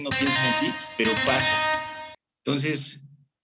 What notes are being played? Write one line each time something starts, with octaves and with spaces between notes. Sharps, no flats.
C4
F4
D#4
D#4
C4
D#4
D#4